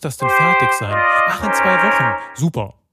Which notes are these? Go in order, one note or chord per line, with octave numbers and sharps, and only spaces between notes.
G4 C5
F4 D5 D#5
C#4 D#4 G4 A#4 C5 C#5